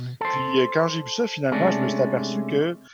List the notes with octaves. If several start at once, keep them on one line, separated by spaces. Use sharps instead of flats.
A4 C5
C3 G#3 A3 C#4 D4